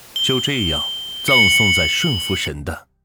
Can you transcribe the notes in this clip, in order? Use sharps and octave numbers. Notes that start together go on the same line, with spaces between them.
G7
C#7 F#7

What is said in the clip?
就这样葬送在顺服神的